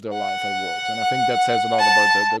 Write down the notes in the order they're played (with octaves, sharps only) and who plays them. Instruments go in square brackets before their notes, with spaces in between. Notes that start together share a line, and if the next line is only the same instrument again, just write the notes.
[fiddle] F#5
A5